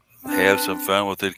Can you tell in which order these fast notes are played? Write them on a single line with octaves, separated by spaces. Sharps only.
C4 D4 B4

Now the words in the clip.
Have some fun with it.